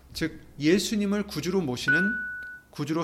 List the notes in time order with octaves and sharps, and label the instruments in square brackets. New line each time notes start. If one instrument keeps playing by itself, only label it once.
[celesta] F#6